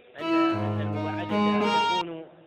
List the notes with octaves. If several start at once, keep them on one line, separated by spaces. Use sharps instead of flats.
E4
G#2
D#4
G#3
A#4